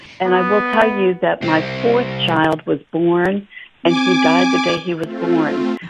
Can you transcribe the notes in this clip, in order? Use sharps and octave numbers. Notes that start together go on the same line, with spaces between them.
B3
C2 C4
C4 G#5 D6
A3 C4 F4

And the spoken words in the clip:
And I will tell you that my fourth child was born and he died the day he was born.